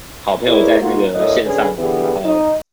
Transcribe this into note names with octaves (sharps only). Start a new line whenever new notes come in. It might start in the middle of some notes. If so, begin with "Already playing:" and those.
E4 G#4 A#4 B4 C#5 D5
A#3 D#4 F4 F#4
D2 A2 A#4 C#5 D#5
D3 C#4 G#4 B4
D3 E3 B3 G4 G#4
D#4 D#5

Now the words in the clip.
好朋友在那个线上，然后